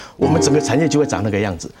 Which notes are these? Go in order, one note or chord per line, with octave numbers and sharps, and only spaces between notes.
F#2 F#3 D#4 E4 F#5 G#5
C#4 D#4 G4 A#4 F5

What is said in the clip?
我们整个产业就会长那个样子。